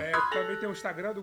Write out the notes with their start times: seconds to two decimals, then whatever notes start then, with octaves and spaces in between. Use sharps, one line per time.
0.14 B5 C6 D#6 F6 F#6 G#6
0.31 A4 A6 A#6 F7 F#7